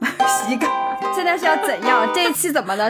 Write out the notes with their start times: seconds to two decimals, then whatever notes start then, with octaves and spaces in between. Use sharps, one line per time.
0.20 G4 C5 D#5 G5
0.40 G#5
0.61 E4 G4 C5 G5
1.02 G4 C5 D#5
1.42 G4 A#4 D5 F#5
1.82 D#4 G4 B4 D#5